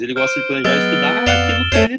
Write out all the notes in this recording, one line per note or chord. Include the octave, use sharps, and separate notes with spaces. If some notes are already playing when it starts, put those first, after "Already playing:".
C5 F6 D7
F#3 G#3 B3 E6 A6 G7
F2 D5 F5 F#5 E7 G7
F2 A3 C#4 C5